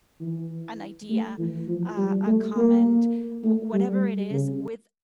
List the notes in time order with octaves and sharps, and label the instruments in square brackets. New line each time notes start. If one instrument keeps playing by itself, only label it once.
[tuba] E3
A3
E3
F3
G3
A3
A#3
A3
G3
C#3